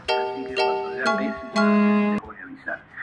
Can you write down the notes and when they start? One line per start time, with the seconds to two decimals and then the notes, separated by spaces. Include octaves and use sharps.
0.08 G4 A#4 D#5 F#5 A5
0.57 G4 A#4 D#5 F#5 A5
1.06 E5 G#5 C#6 F6
1.55 G#3 E5 G#5 C#6 F6